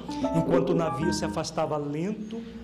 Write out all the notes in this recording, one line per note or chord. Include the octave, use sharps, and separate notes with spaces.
D4 A5
C4 C#4 D5 E5 A5
C4 C#4 G4 G#4 B4
G#5 D6
E2 G#3 D#4 A#5 G6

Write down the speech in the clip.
Enquanto o navio se afastava lento,